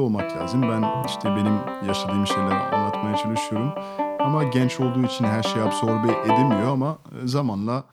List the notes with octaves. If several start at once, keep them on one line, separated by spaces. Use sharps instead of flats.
E3 E4
C4
E3
A3
G3
G3
C4
C4
G3
G3
C4 G4 C5
C4 G4 C5
G3 A4 D5
G3
D4
D4
G3
G3
D4
D4
E3
E3
C4
C4
G3
G3
D4
D4
E3 G4 C5
E3 E4 A4
C4 E4